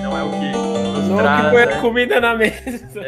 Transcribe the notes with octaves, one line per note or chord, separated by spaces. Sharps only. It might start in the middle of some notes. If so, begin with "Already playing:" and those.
Already playing: G3 C4
E3
G3
A#3 D4
E4
G2 D5
F4
G2 E4
G2
A3
A3
G4